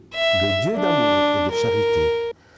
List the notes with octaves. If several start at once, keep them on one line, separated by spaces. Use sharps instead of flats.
E5
D4
A#4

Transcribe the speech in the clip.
le Dieu d'amour et de charité,